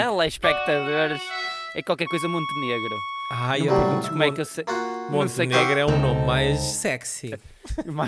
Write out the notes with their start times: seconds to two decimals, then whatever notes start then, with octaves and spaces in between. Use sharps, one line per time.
0.44 F#4 D5 D6
0.85 F#5
1.30 E5
2.06 C#6
3.68 C2 A2 F#3 G3
4.04 E5
4.67 A#3 F4 F#4 F#5
5.52 F#4 G4 C5 C#5 E5 F5
5.88 C#2 C4 D#4 A4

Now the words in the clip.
telespectadores é qualquer coisa Montenegro. Ai, não me perguntes como é que eu sei. sei qual- Montenegro é um nome mais sexy.